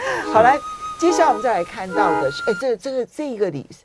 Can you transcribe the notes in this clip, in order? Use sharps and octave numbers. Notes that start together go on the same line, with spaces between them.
D#4 G#4 B4 D#6
D#4 G#4 B4
D#4 G#4 B4 F6